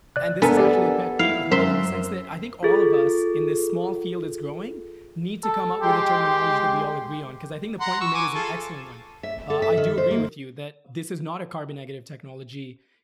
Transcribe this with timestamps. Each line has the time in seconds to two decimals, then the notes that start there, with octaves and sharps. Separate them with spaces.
0.16 D5 F#6
0.42 B3 D4 A4 A#4 G#5 A#5
0.57 G4 D5
1.19 E4 F5
1.51 F#2 A#4 C5 E5 C6
2.63 F4 G#4 A4
5.43 A4
5.82 G#3 G4 G5 C6
7.81 F#5 A#5 C6
8.01 C#6 E6
8.14 G#5 C#6 D6
8.34 F4 G#4 A4
9.23 E5
9.50 A4
9.62 E5
9.77 D#3
9.98 C5
10.11 A#3